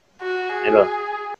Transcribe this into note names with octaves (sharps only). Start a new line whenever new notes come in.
F#4
G#4